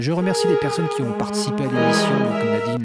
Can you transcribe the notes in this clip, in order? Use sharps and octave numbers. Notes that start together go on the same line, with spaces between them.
G#4 A#4
G#3
E3 G3 G#3 A#4 D#5 G#5
A#4 E5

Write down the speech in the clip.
Je remercie les personnes qui ont participé à l'émission, donc Nadine